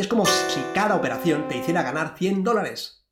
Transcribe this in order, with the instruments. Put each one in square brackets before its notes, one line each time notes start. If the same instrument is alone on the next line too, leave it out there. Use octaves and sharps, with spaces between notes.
[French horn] E3 [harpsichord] F#4 C5 D5
[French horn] C4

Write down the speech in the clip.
es como si cada operación te hiciera ganar 100 dólares.